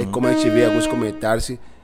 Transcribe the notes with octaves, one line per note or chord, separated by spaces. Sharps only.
D#4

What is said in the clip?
Uhum. Como a gente vê alguns comentários,